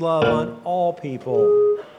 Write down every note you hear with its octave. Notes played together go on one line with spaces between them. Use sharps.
A#2
G#4